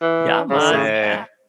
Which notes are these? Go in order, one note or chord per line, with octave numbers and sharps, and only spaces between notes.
E3
C#3
D3
C#3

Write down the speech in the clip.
יא, אז מה? אה,